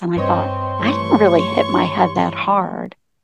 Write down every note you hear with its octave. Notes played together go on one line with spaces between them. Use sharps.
G2 C4 B4 C#5 D#5 C6
E3 G3 A3 C#5 C#6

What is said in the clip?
And I thought, I didn't really hit my head that hard.